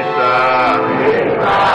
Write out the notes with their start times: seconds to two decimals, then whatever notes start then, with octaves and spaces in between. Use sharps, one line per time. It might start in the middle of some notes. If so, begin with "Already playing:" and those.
Already playing: F#4 A4 C5 E5 A5
0.57 C4 E4 A4 C5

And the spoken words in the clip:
စာသေသာ